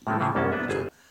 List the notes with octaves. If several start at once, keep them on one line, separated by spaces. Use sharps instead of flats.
A2 F3 G#3 A3
A2 C#3 E3 F3
C2 F#2 A#3 B3 C#4 A5
B3 D4 B4 E5
G1 G#4 C5 G#5